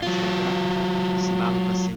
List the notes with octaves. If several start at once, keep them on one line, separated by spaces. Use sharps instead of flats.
F#3 F4